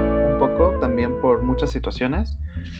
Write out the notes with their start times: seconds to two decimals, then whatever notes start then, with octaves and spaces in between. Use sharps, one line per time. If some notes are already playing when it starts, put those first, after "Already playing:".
Already playing: E3 A3 C#4 D5
0.40 D5
0.59 C#5
0.76 C5
0.94 B4